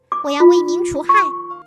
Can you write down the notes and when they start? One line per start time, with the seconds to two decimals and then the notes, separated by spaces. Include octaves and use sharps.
0.12 D6
0.40 F4
1.09 C#6